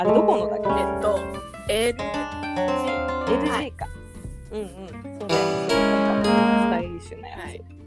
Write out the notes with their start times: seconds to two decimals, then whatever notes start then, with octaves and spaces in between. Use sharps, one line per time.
0.05 G#3 A3
0.65 G3 C#4
1.99 G#3
2.14 D4
2.43 G5
2.56 F#3
2.68 C4
2.87 F5
3.08 F4
3.27 F#2
3.46 D5
5.30 E3 G3 B3
5.69 G#3 C#4 E4 A#4
6.24 A#3 G#4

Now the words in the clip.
あれどこのだっけ？えっと LG LG か、うんうん。そうだよね。すごいコンパクトなスタイリッシュなやつ、はい。